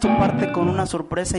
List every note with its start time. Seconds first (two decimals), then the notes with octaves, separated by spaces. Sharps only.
0.03 A3 A#3 F#4 D5 G5 G#5
0.17 B2 D3 F#3 B3
0.39 D4
0.61 G2 D#3 F#3